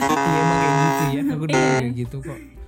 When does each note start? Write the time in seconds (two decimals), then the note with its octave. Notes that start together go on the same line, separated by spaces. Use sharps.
0.01 C#3
0.09 D#3
0.16 C#3
1.53 C3